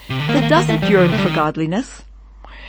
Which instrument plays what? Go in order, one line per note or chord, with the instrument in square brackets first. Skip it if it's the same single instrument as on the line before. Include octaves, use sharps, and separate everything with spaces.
[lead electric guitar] C3
D3
[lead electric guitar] D#3 [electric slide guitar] A#3
[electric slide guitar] C4
A#3
A#3
A3
[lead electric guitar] F3 [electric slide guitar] G3
[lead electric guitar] D3 [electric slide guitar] F3
[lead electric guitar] C3 [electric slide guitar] A3
[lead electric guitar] D3 [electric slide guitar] G3
[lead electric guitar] D#3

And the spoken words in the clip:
that doesn't yearn for godliness.